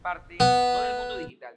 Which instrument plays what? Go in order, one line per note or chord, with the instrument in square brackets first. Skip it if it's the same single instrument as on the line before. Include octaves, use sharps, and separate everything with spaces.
[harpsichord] B3